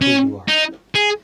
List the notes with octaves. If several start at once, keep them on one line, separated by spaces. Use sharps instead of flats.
C#4
D#4
G#4